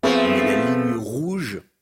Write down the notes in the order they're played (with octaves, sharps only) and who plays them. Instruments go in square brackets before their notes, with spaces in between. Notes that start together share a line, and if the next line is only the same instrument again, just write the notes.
[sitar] F3 A3 [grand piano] B3 C4 G#4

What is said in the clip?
mais la ligne rouge